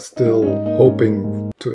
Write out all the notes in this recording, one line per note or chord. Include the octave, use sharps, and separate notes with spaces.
D#4
G3 F4
C#4
G#2 D#4
A#3 D#4
G#2 C#4
G3 A#3
G#2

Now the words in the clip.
still hoping to